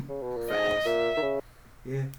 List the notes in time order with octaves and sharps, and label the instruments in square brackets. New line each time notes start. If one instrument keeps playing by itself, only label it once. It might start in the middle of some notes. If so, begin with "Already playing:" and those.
[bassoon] C#3
B2
A#2
[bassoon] G#2 [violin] D#5
[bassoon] A#2 [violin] E5
[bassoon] D#3
C#3